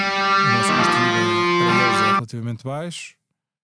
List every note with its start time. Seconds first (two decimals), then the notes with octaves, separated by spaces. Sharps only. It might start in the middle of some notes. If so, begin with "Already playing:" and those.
Already playing: G3
0.69 D#3
0.79 F3
1.68 G3